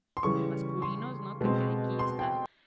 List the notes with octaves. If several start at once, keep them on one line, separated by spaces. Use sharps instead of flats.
C6
C#3 E3 G3 C#6
C6
B2 G#3 C4
C6
G5